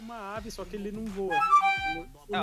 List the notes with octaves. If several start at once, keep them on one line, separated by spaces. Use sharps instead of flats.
G#5
E6
D6
G5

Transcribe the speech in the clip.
uma ave, só que ele não voa. O Não,